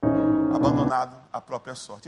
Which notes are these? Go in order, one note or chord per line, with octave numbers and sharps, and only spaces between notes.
A1 G#2 D#3 C#4 D#4
C#2 B2 D4 E4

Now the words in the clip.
abandonado à própria sorte.